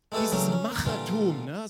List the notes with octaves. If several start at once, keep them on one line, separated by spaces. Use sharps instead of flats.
G#3 A3 E4 G4 A4 B4
C#3 E3 F#3 G3 A3 A#3
C#4
A#3
A#2 D3 E3 G3 F4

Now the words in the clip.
dieses Machertum, ne?